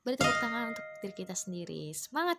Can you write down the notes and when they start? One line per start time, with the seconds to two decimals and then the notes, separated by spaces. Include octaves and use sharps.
0.21 D#5 F5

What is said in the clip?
tepuk tangan untuk diri kita sendiri. Semangat,